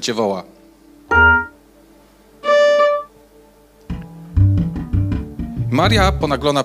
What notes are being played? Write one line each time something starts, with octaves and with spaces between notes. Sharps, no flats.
E2 A#4
D5
E3
G2
E3
B3
G2
D2
A#3
A#2
G#2
C#2
D2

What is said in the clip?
cię woła. Maria, ponaglona